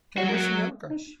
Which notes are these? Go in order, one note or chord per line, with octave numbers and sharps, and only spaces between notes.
F#4
F#3
A#4
F#3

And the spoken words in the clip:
Quero meu chinelo, cara.